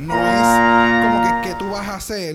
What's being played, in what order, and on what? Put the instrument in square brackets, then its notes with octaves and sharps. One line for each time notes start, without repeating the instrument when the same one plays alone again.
[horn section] A#2 F5 A#5